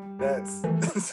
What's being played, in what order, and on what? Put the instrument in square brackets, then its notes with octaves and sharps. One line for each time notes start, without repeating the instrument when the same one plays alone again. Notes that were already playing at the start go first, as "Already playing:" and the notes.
Already playing: [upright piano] G3
G3
[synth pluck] E3 [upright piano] A3